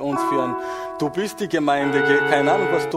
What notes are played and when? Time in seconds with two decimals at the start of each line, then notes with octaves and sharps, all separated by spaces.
0.12 E4 F#4
1.81 C#3 A4 F#5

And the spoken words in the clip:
uns führen. Du bist die Gemeinde, gell? keine Ahnung, was du